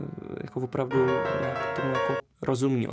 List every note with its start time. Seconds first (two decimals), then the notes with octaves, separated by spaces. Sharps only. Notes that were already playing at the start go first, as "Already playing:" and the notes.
Already playing: G#2
0.91 F2 C#3 E3 A#4
1.08 A#4 C#5
1.25 C5 E5
1.43 C#5 F5
1.56 E5
1.60 A#4 C#5
1.78 C5
1.95 A#4 C#5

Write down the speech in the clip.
jako opravdu nějak tomu jako rozumí.